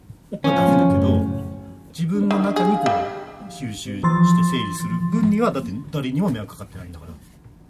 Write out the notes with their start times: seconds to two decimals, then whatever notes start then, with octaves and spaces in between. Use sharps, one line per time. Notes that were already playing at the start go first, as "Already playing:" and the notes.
0.44 F3 C#4
0.87 F#1 A2
2.14 D4
2.31 D#3
2.56 G4 G#4
2.74 F5
2.86 G3
4.03 E3 F3 C6 A6